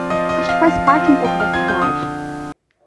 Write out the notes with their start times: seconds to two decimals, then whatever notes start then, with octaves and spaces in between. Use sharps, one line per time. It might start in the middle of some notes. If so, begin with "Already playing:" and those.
Already playing: F3 C4 F4 D5
0.10 F3 D#5
0.29 D#5
0.38 C4 F4
0.49 F5
0.67 F3 F5
0.87 F5
0.96 C4 F4
1.06 D#5
1.25 F3 G5
1.40 F6
1.53 C4 F4 G#6
1.68 G6
1.82 D3 D#6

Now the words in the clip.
Acho que faz parte um pouco da cidade.